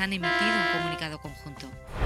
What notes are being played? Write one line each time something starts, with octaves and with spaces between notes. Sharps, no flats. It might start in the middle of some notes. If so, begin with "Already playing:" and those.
E4 F4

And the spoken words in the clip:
han emitido un comunicado conjunto.